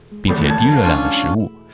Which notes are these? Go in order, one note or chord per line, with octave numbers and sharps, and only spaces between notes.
E2 A3 B5
A5 G#6
F#3 F5
C#4 D4 F4